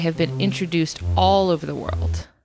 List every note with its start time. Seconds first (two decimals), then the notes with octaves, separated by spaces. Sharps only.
0.15 C3
1.00 F2
1.87 E2